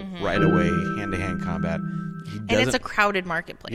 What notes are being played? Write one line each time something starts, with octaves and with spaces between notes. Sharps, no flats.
D#3 E3 G3 E6 G6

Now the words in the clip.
Mhm. right away, hand to hand combat. He and it's a crowded marketplace.